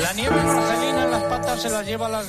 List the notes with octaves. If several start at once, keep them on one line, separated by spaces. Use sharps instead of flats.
E3 A4 D5